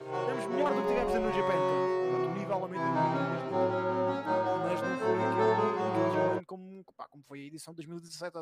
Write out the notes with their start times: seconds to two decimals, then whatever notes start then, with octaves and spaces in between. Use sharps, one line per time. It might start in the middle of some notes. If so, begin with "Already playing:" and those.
Already playing: C3 D#3
0.12 F#3 F#4
0.30 E3 E4
0.49 C#3 F#3 F#4
0.68 G#3 G#4
0.86 G#3 G#4
1.05 F#3 F#4
1.25 C#3 F#3
2.00 C3 E3
2.74 C3 E3 E4
2.93 D#3 D#4
3.07 C4
3.13 C#4
3.31 C4
3.49 A2 F#3 C4
3.68 C#4
3.88 C4
4.06 C#4
4.25 A2 D#3 F#3 D#4
4.44 F#3 F#4
4.62 D#3 D#4
4.81 C4 C5
5.00 A2 F#3 A3 A4
5.19 C4 C5
5.38 A3 A4
5.56 G#3 G#4
5.75 A2 F#3 F#4
5.94 E3 E4
6.13 D#3 D#4